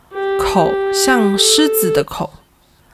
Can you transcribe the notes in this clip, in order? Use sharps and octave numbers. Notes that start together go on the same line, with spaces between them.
G4
G4
A4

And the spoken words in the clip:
口像狮子的口。